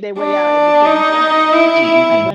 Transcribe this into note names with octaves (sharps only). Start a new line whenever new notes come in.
D4
D#4
E4